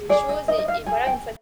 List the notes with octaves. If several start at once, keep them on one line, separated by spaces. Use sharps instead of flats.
G#4 D5
D#5
D#4 D#5
D#5
F5
G#4 G#5
G5